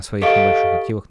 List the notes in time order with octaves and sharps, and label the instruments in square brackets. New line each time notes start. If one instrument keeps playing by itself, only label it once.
[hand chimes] G4 A4 D#5 F5 C#6